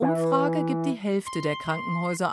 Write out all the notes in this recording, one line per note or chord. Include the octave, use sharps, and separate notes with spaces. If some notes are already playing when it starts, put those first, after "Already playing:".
E3
C6